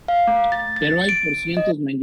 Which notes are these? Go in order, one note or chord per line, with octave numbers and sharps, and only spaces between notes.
F5
A3
A6
A6
D7
D#5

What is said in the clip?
pero hay porcientos